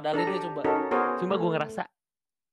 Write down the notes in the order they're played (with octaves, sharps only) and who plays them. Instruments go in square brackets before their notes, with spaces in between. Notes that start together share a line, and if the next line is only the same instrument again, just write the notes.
[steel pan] D4 A4 A#5
G4
C#4 D#4 F#4 A4 A#4
B3 F#4 G#4 A#4 C5 C#5
A3